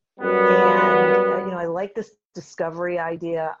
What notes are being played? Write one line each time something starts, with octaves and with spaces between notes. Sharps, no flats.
F#2 G3 B3